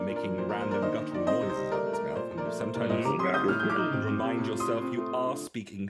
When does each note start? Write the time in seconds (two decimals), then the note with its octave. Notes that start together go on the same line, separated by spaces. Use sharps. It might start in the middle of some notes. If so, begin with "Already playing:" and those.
Already playing: A#3 D4 A#4 D5
0.09 A#2
0.16 A#4 D5
0.23 F3
0.38 A#2 C5
0.49 A#3 A#4
0.60 C5
0.68 D4 A#4 D5
0.82 D#3 C5 D#5
0.97 D#3
1.11 D#3 D5
1.27 C4 C5 D#5
1.41 C3
1.49 C5
1.56 G3
1.71 A3 A#4 D5
1.86 A3
1.93 A#4
2.00 A3
2.15 A#2 C5
2.31 F3
2.37 A#4 D5
2.45 A3
2.60 A#3 C5
2.74 A2 A#4 D5
2.89 A2 C5 D#5
3.05 G3 A#5 D6
3.19 C4 C6 D#6
3.34 D#4 D#6 G6
3.48 A2 F6
3.60 A2 G6
3.70 D6 F6
3.78 D#4
3.93 C4
4.08 C4
4.23 C3
4.37 A2
4.52 F4
4.60 C6 D#6
4.67 F4
4.82 C4
4.97 A3
5.12 F4
5.27 D3